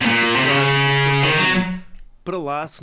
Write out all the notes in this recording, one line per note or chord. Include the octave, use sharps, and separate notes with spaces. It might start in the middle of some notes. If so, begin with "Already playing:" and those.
C3
A#2
C3
C3
C#3
D#3
F#3